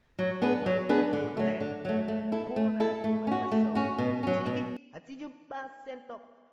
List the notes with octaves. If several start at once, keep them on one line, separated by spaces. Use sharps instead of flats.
F#3
B3 D4 G#4 B4
F#3
B3 D4 G#4 B4
D3
F#3 A3
D3
F#3 A3
A3
E4 A4
A3
E4 A4
A3
C#4 F#4
A3
C#4 F#4
B2
F#3 C#4
B2